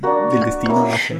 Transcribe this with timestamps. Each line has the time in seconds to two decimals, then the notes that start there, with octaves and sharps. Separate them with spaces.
0.03 A#3 D4 F#4
0.69 A#3 C#4 E4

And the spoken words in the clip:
del destino, no sé.